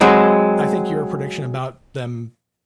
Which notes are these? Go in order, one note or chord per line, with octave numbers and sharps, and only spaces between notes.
F#3 G#3 C4